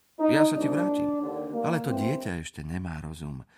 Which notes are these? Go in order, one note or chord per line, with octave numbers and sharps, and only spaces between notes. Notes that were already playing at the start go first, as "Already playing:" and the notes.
D#4
C2 A#2 D4
D#2 D3
A#3
D2 C3 E3 C4